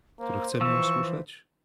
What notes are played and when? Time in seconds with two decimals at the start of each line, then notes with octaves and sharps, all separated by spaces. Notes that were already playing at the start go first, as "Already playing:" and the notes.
0.20 A#3 C5
0.61 E3 F3 C#6 E6